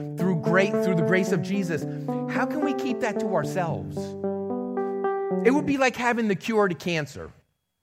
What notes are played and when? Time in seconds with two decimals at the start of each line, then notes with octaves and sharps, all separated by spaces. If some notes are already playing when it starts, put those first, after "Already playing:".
Already playing: D3
0.19 A3
0.46 A3
0.74 A3
1.01 A3
1.27 F#3
1.54 C4
1.81 D3
2.08 B3
2.35 C4
2.62 G4
2.89 A3
3.16 A3
3.43 D3
3.69 G2
3.97 G3
4.24 G3
4.50 B3
4.77 G4
5.04 G4
5.31 F#3
5.58 D3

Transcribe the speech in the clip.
through, great, through the grace of Jesus, how can we keep that to ourselves? It would be like having the cure to cancer